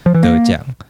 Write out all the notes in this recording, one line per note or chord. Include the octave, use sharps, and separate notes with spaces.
F3
E3
A#3